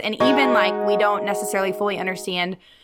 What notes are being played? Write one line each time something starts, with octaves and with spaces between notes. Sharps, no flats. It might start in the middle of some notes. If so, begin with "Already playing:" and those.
G#3 D#4 F#4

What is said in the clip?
And even like we don't necessarily fully understand